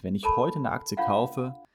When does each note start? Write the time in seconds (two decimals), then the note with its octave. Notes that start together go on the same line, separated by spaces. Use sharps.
0.23 A4 A#4 C#5 A5 B5
0.97 D4 F4 C#5 F5 F#5